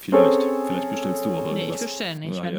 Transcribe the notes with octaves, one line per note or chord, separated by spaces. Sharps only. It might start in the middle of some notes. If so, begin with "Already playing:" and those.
C4 C#4 G#4 A4 C#5